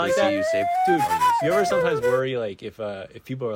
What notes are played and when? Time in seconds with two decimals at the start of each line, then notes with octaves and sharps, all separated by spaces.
0.07 C5
0.17 C#5
0.28 D5
0.37 D#5
0.47 E5
0.62 F5
0.75 F#5
0.88 G5
0.98 G#5
1.09 A5
1.20 B5
1.30 A#5
1.40 E5
1.50 E5
1.60 F5
1.71 C5
1.81 B4
1.91 A4
2.02 B4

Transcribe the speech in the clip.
like see that, you say, dude. Oh, you you, were saying ever sometimes but- worry like if uh if people are